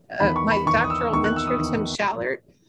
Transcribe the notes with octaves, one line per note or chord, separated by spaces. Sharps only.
E2 D#3 B5
C#6
B5
E2 D#3 C#6
D#6
E6
E6
E2 D#3 C#6
F#6
E6
D#6
E2 D#3